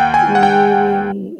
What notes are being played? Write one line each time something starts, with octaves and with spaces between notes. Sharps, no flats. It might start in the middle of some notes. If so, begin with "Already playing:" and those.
Already playing: D#2 F#5 G5
G#5
F#5
G5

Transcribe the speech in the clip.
e,